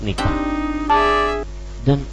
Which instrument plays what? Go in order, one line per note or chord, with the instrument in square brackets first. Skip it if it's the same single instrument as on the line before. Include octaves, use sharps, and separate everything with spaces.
[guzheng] C4 D4 G4 [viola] D#4
[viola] G#4 E5 [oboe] D5 [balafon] A5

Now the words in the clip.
nikah dan